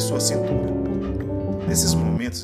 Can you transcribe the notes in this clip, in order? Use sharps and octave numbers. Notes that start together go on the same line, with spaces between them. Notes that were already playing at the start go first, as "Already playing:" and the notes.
Already playing: A2 A3 B4
D4
F#3 D5
C#2
C#4
G3
G2
D4
G3
E2
E2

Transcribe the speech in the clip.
sua cintura. Nesses momentos